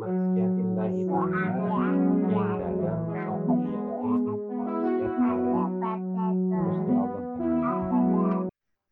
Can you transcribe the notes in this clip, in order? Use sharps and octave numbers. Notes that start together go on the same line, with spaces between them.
F#3
E3
F#3
G#3
B3
C#4
B3
G#3
F#3
F#3
E3
G#3
F#3
G#3
B3
G#3
B3
E4
F#4
E4
B3
F#3
E3
F#3
G#3
B3
E4
E4
F#3
F#3
B3
G#3
F#3